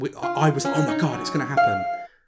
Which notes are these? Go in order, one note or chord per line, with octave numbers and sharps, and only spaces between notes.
F4
C#4
D#4
F#3
F5